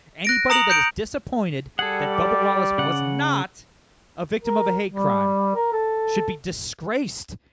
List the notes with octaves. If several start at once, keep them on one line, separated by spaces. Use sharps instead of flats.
F#6 A#6 D7
A#5 D#6 C#7 F7 F#7
G6 C#7 D7
G3 G#4 A4 F#5
D5
C#3 F#5
A#4
G3
A#4
A4